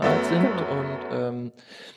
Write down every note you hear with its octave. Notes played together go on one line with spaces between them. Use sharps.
F#2 A3 B3